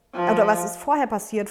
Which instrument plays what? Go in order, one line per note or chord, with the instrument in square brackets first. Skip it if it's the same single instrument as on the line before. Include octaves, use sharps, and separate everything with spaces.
[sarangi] F3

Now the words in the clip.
oder was ist vorher passiert?